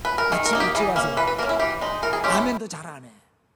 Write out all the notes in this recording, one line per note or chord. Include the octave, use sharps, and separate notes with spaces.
B4
A#4
D#3 G#4
A#4
A#3 D#4
G4
E3 G#4
A#3 C#4
E3 B4
B4
A#3 C#4 A#4
E4
E3 G4
G#3 D#4
E3 A#4
G#4
G#3 C#4 G4
D#4
E4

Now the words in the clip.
아침 일찍 와서 그런지 아멘도 잘 안 해.